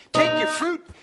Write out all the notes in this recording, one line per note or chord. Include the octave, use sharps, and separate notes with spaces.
D#4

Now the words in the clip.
Take your fruit,